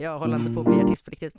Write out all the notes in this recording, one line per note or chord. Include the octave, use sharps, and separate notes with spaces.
A#2
G3 A#3 D4 F4